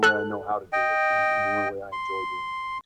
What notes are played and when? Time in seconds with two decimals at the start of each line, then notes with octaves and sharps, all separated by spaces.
0.03 A4 F#6
0.73 D#5 G5
1.92 C6